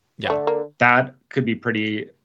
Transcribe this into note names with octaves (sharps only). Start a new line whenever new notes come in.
E3
D3 A3
A#3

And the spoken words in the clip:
Yeah. That could be pretty.